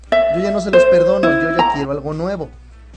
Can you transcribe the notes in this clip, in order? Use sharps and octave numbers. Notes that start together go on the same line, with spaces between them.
E5
C5
E4
A#5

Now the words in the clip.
Yo ya no se los perdono, yo ya quiero algo nuevo.